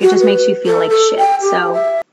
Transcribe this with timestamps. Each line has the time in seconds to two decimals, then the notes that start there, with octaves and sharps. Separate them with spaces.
0.02 F#4
0.20 B4
0.66 A4
0.90 A4
1.18 G5
1.42 G4
1.73 E5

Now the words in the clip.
It just makes you feel like shit. So